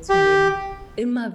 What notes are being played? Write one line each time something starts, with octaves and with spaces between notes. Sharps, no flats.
G4